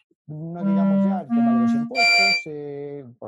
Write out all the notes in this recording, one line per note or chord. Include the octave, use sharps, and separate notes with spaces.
G3
A#3
F5 D7